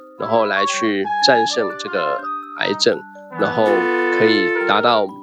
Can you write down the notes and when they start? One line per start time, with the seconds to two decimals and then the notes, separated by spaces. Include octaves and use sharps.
0.20 E4
0.54 C#5
1.04 G#5
1.52 D5
1.85 F4
2.22 D#6
2.59 D#4
3.33 E3 B3
3.66 F4 A4
4.56 A#4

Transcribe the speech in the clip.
然后来去战胜这个癌症，然后可以达到